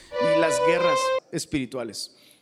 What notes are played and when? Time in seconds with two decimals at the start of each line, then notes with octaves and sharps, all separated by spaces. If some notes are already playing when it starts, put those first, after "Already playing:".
0.15 B4 D5
0.47 B4
0.79 C5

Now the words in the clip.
y las guerras espirituales.